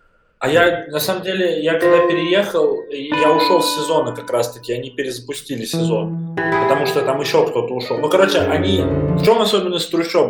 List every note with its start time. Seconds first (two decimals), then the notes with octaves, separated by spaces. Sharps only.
1.82 F4 C5 A#6
3.12 D4 B4
5.73 E3
6.37 E3 G4
6.52 E4 G#4
7.85 D#5
7.97 D4
8.17 G#4
8.39 F#2
8.53 A6
8.79 C2
8.91 D3
9.08 F3